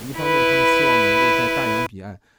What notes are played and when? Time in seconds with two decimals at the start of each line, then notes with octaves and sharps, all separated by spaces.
0.20 E4 B4